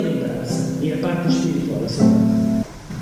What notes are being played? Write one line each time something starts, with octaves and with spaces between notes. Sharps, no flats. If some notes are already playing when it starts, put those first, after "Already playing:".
Already playing: E3 G3 C4 B4
E3 G3 C4
E3 G3 C4
A2 F#3 A3 C4 E5